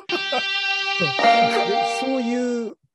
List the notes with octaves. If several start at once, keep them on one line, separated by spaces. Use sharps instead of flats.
G4
A#3 A#5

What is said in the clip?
で、そういう